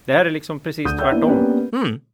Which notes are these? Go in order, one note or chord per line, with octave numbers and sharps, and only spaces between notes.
D2 D3 D#6 G6 D#7
C#5 E5 F#5 G5 E6 G6
A#3 B3 D4 E4
A#3 B3 C#4 D4 G4 B4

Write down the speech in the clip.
Det här är liksom precis tvärtom.